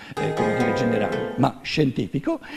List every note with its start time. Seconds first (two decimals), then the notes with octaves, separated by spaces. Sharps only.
0.17 D#3 G#4
0.37 F3 G3 G#4
0.60 B3
1.12 A3